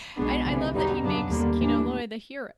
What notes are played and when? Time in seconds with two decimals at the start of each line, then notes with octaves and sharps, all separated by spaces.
0.17 B1 B2 G#3 B3 D4
0.45 D2 C3 E3 G3
0.73 E2 B2 G3 B3 D#4
1.01 F#2 C#3 F#3 B3 D4
1.29 D#2 D3 G3 A#3
1.58 A2 E3 G3 A#3 D4